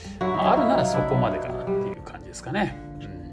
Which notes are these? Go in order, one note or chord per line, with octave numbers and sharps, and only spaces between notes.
F#3 E4 F#4
F#3 D#4
E4
B2 D#4 F4
F#3
F#3 D4 E4
F#3
B2
B2
G3